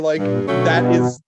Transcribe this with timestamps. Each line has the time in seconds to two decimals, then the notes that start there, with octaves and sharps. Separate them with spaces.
0.18 G2 A#2
0.47 B2 D3 F#3 A3 C#4
0.75 G2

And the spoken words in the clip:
like that is